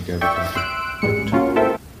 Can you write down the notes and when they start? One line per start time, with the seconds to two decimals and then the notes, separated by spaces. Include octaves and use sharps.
0.21 D5 E5 G5 C#6 G6
0.36 E5
0.55 C6 E6 F#6 D7
1.02 A1 G3 G#3 C#7
1.32 A#3 C#4 F4 F#4
1.56 E4 A4 A#4 C5 E5 G5